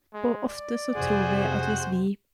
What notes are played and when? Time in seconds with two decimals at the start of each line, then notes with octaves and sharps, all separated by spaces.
0.14 G#3
0.48 D5
0.95 F2 C3 F#4 G#4 C5 F#5